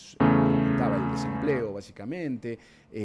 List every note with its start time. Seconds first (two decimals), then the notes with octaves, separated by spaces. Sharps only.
0.20 E2 C#3 A3